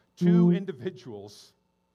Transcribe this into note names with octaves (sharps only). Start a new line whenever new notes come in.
F3